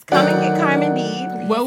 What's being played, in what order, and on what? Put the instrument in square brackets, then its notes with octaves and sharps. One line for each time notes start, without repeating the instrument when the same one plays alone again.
[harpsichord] D2 F#3 G5 [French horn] D#3 [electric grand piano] D5 F#5